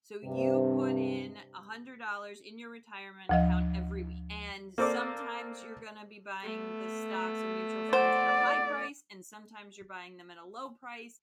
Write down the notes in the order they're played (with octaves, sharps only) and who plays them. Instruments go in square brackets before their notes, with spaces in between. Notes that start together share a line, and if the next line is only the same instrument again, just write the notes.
[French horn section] G2 C3
[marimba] D2 F3 D#5
[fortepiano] A#3 C4 A4 D5
[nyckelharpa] A3 B3
[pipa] C5 [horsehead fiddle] D5 [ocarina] F#5